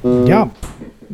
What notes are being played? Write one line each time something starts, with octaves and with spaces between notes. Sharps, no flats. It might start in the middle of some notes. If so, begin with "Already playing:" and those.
B2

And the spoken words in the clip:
ja,